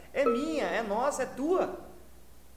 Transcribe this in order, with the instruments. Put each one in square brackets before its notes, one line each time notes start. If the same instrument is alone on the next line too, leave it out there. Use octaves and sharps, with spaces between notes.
[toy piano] A#4